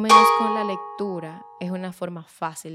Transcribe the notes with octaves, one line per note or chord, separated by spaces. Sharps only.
G#4 A#4 C#6 D#6